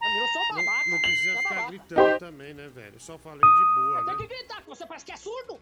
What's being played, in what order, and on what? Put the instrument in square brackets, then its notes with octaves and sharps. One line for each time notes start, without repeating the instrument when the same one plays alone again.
[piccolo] A#5
C7
[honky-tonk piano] F#7
D#4 G4 C5
[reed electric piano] D#6